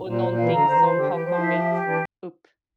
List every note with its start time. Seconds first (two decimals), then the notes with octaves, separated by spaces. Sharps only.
0.06 A#2 C5
0.21 C5
0.29 A#2
0.37 E3 F5
0.51 D3 A#5
0.66 D3 C5
0.73 E3
0.80 C5
0.95 D3 G4
1.10 E3 G4
1.25 F3 C5
1.39 E5
1.55 G4
1.70 G4
1.84 E3 D4